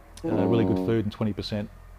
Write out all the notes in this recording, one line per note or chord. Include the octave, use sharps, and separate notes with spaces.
E3
E2
F#2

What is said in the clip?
uh, really good food and 20%